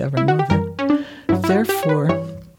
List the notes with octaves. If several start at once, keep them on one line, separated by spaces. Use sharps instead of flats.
E4
F#4
G4
F#2 E3 G3 A#4
C#4
D4
G2 F#3 E4
E4
F#4
G4
C#5
B4
G2 E3 G3 C#5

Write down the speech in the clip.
ever know that. Therefore,